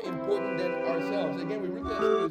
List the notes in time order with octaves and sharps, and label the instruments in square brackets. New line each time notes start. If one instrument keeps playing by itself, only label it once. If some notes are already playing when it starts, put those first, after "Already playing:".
[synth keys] C4 E4 C5
[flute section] G4 B4
[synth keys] F#3 C#4
[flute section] E4 F#4 D6
[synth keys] A3 [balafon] G4 A4